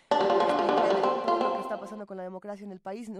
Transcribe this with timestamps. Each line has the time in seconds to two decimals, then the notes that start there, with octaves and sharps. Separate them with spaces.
0.11 D4
0.21 G3
0.30 F3
0.40 F3
0.49 D3
0.59 F3
0.69 D3
0.78 F3
0.90 G3
1.03 C4
1.28 F4
1.41 C4